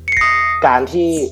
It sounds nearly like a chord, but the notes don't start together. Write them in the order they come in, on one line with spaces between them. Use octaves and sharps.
C#7 C7 A#6 D#6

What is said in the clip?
การที่